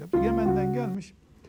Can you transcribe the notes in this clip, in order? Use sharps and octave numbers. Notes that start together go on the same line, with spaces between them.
C#2 F4
C#3 F#4